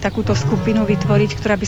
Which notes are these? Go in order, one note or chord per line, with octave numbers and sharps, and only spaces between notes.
G#2
B2
C#3
D#3
F#3
D#3
C#3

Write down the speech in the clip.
takúto skupinu vytvoriť, ktorá by